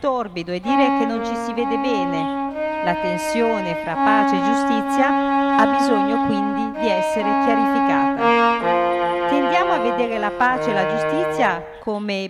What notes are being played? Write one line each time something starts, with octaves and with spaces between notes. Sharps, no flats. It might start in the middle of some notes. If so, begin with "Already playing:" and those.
C#4
A#3
C#4
D#4
C#4
C#4
C#4
D#4
C#4
A#3
F3
F3
D#3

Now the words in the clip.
torbido e dire che non ci si vede bene. La tensione fra pace e giustizia ha bisogno quindi di essere chiarificata. Tendiamo a vedere la pace e la giustizia come